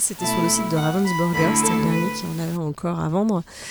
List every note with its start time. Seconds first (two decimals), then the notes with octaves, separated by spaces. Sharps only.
0.19 B2 A3 E4 A5
0.76 F#5
1.04 B5
1.33 D2 D3 A3 E4 B5
1.62 A4
1.90 B4